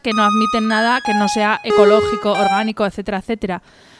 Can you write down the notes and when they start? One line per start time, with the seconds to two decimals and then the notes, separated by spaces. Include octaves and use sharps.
0.11 D#6
0.70 G#6
1.05 G#5
1.70 G#4
2.35 G5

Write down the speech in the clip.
que no admiten nada que no sea ecológico, orgánico, etcétera, etcétera?